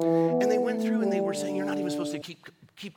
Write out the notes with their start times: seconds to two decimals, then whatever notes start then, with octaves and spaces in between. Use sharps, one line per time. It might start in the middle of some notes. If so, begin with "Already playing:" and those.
Already playing: E3
0.30 B3
0.65 A3
1.00 G3
1.35 D3